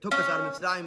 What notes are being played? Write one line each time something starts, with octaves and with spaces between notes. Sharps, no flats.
C#4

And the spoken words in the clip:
took us out of Mitzrayim.